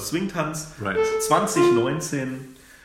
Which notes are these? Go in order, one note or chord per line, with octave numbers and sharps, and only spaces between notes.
A4
F4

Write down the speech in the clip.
Swing-Tanz. Right. 2019.